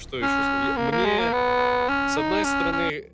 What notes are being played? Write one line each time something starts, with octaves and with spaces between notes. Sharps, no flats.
C#4
A#3
A#3
G#3
A#3
B3
C#4
D#4
C#4
C#4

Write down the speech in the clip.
что еще сказать. Мне с одной стороны,